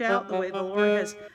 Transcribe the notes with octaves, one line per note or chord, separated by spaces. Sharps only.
G3
F#3
G3
G#3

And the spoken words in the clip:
out the way the Lord has